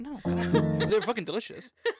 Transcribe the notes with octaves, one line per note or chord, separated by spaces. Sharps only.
F2
D#3 A3